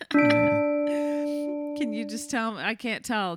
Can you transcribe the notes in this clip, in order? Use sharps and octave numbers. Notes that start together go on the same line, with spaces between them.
D4 D7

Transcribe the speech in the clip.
yeah. Can you just tell me? I can't tell.